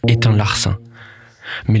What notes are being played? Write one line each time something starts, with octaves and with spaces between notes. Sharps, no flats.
A#2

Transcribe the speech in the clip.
est un larcin. Mais